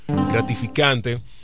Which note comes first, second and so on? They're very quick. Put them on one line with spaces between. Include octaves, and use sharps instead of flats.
D3 G2 C4